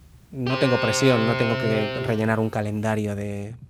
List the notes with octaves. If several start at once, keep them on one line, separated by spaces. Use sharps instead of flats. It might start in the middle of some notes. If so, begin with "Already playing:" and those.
G4 C5